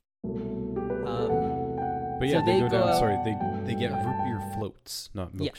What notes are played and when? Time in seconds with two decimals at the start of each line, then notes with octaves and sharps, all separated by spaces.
0.23 C2 B2 F#3 A3
0.76 G4
0.90 B4
1.03 B4
1.16 A4
1.29 E2 C3 F#3 A3 F#5
1.78 G5
1.82 F#5
2.35 E2 B2 G3 A5
2.48 G5
2.62 F#5
2.75 D5
2.88 F#5
3.40 G2 F#3 A3 G5
3.93 G5
4.07 A5
4.19 G5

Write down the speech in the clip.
Um, But So yeah, they, they go, go down. out- Sorry, they they get ahead. root beer floats, not Yes.